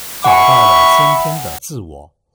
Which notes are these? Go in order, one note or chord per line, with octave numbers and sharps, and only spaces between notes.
E5 F#5 G#5 B5 C#6